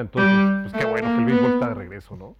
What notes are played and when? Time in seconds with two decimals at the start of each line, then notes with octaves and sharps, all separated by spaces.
0.17 G3
0.73 A3
1.02 A#3
1.30 B3